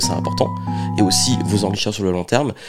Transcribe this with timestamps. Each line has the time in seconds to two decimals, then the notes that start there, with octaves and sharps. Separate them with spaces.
0.03 G#2 F3 B3 A#5
0.24 B5
0.46 B5
0.67 G#2 F3 B3 G#5
0.99 F#5
1.31 G#2 F3 B3